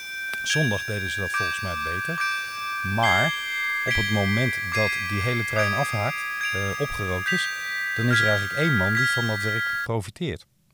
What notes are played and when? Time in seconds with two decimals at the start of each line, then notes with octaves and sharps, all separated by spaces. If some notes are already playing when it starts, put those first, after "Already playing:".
Already playing: G6 D7
0.50 G#6 D7 F7
1.34 D6 G6 D7
2.18 D6 G6 D7
3.03 G#6 C7 G7
3.88 G#6 B6 D7 G7
4.72 D6 G#6 C7 D#7
5.56 D#6 G#6 D7
6.41 G#6 D7 F7
7.26 G6 B6 F7
8.11 F6 G#6 B6
8.95 F6 G#6 B6